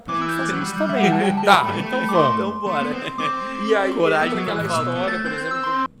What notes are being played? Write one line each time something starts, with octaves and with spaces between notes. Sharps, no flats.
E3 D6
E6
G6
F#6
F#6
F#3
G3
E5
F#5
G5
A5
G5
A5
B5
A3
G3
A3
D6
C6
A3
B3
C4
C4 D6
B3 E6
F#3
E3
A2 F#6
B2 E6
B3
A3
A6
C4 G6
G6
E6
C6